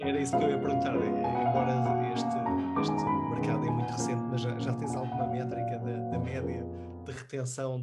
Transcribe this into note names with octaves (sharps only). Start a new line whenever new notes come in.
F#2 F#5
F3 G#3 B3 F5
F#2
F3 G#3 B3
B2 G#5
F#5
F5
A#3 F#5
B2 F#5
A#3
F#2 A#5
D#3 G#3 B3 D6
G#5
A#5
F#2 B5
D#3 G#3 B3
A#2 G#5
F#5
G#5
F3 A#3
A#2
F3 A#3
G#5
A#2 F#5
F#5
F#3 A#3 F5
A#2 D5
F#3 A#3 B4
F2 B4
G#4
F3 B3 A#4